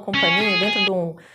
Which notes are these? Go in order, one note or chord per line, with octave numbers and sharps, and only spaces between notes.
C#4
G#4
G#4